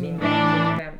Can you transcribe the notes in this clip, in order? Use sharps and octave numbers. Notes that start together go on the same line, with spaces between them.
A2 E3 D4